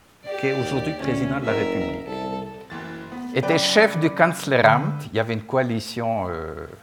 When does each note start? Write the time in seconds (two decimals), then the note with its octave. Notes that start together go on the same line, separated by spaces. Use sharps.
0.25 G4 D5
0.59 D#2
1.00 D2 C#4
1.43 F#1 A#4 E5
2.06 C2 A4
2.70 F#1 E3 A6
3.12 B3
3.43 C#3 F#3 B4 D5 G5
4.63 D3 B4 E6 G6